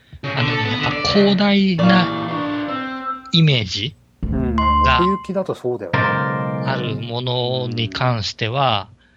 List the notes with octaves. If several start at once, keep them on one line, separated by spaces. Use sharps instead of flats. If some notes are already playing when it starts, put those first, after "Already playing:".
C#3
D3
A4
B3
D3
D5
C#2
A#2 E3 D5 F5 C#6
D4 F4
C4 E6
D2
C6
B1 C#3 G#3 A#4 C5 D5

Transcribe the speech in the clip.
あのね、やっぱ広大なイメージうん、が奥行きだとそうだよね。あるものに関しては、